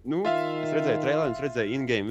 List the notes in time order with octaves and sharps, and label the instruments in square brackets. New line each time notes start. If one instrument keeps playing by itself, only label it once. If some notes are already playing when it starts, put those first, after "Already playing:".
[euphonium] D#3 [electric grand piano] F4 E5 F5